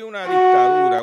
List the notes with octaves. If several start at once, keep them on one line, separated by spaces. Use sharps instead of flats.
F#4